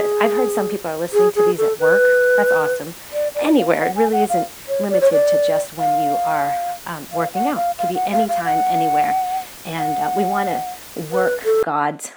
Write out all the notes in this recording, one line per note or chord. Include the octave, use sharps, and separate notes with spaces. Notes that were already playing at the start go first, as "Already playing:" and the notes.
Already playing: G#4
G#4
G#4
A4
B4
D5
D5
F5
F#5
G#5
F#5
F5
C#5
D5
C#5
D5
F5
F5
F#5
F5
F5
F#5
F5
F5
F#5
F#5
B4
A4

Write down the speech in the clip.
I've heard some people are listening to these at work. That's awesome. Anywhere. It really isn't limited to just when you are um, working out. It could be anytime, anywhere. And uh, we want to work God's